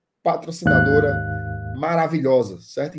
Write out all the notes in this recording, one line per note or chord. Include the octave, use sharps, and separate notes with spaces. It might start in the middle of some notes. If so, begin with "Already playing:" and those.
D#2 G#2 F5 F#6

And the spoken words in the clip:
patrocinadora maravilhosa, certo?